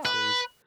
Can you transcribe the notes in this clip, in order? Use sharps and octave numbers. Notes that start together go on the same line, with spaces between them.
B4